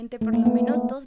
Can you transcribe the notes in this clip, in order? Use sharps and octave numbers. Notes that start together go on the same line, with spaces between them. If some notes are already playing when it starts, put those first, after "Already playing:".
A3
A#3
B3